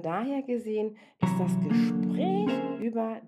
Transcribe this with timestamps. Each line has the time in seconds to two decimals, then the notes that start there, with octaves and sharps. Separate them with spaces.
1.23 C3 E3 F#3 E4 C#5 A#5
1.70 D3 F#3 A#3
2.46 C4 C#4 G#4 A#4 C5 E5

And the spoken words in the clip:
daher gesehen ist das Gespräch über